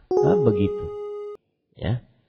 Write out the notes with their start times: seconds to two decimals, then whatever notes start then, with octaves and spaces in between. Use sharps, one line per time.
0.11 F#4
0.17 G#4